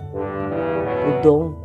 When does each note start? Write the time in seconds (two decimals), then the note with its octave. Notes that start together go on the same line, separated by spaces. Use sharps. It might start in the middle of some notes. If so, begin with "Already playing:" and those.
0.13 G2 D3 G3
0.48 E2 C#3 G3
0.82 E2 B2 F#3 B3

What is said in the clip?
o dom